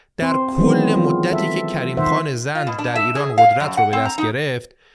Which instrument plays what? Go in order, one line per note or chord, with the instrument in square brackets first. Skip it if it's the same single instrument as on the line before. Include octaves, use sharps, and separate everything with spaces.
[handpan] C4 C5
D#3 E3 F#3 G#3 B3 C4
F4
A4 E5
D#3 C5 E5 F#5
[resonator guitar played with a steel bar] F4
B2
D4
E5
G#4
F5
F#2
F#5
C4
A#5
D#4